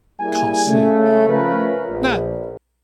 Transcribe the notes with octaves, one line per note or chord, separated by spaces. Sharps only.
G3 A#3 E4 G#4 G#5
C#3 A3
F3 C#4 F4 A#4 B4
A#1